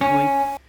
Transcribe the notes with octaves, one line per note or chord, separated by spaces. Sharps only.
C#4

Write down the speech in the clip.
因为